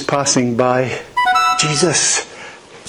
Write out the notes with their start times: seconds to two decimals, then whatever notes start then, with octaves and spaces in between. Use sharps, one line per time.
1.17 B5
1.26 F#5
1.35 E6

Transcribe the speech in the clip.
passing by, Jesus,